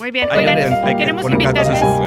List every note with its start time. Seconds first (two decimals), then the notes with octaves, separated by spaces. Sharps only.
0.22 D5
0.34 A#2 G3 A#3 D#5
0.46 F5
0.71 F5
0.83 A#2 G3 A#3 G5
1.32 D2 C3 G3 A#3
1.57 D#5
1.65 F5
1.73 G5
1.82 C3 G3 A#3 G#5